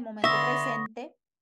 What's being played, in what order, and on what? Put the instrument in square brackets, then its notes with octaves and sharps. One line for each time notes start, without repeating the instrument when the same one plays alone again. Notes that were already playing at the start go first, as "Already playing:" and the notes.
[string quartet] D3 B3 C6 [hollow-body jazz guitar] E5 [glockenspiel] C#6 D#6 A#6